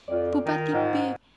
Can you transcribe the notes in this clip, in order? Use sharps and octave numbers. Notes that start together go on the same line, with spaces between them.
F2 F4 D5
D#3 F4
G#2 F4 G4 D#5